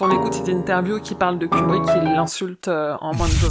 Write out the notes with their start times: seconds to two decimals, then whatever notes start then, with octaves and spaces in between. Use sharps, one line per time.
0.03 C#6
0.10 E2 C#3 G3 A#3 A#5
1.52 E2 C#3 E3 D6
1.70 C#6
1.88 E5
2.05 G5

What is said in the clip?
on écoute ces interviews qui parlent de Kubrick, il l'insulte euh, en moins de deux